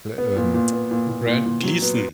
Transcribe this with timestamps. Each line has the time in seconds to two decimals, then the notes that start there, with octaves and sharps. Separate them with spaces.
0.18 B3
0.36 A#2
0.54 A#2
0.73 B3
0.91 A#2
1.09 A#2
1.27 A#2
1.46 A#2
1.63 F#3
1.82 B3